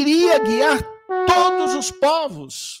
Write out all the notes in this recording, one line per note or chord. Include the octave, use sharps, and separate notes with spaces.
A4
F#4